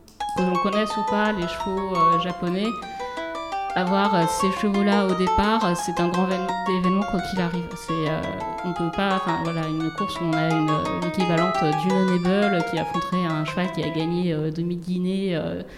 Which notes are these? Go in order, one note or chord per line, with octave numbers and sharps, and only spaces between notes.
G#5
C5
C#6
D#5
A5
B4
B4
E5
A#5
C#5
C#6
F5
C6
D5
D#6
G5
B4
E4
D5
G4
F5
A4
A4
C5
C#5
F4
F4
A#4
D#5
A4
A4
C5
G#5
C5
C5
F5
A#5
C#5
C#5
F5
F#5
A#4
A#4
D5
C#5
E4
E4
A4
F5
G#4
G#4
C#5
A#5
D5
D5
F#5
C#5
E4
F5
G#4
C#5
D#4
D#4
G#4
E5
G4
G#5
B4
D5
F#4
F5
A#4
G#5
C#5
C#5
E5
C5
E4
E4
G#4